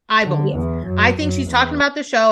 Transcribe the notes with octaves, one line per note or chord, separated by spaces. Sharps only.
D3
E2
F#2
F#2
E2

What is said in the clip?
I believe. Yeah I think she's talking about the show.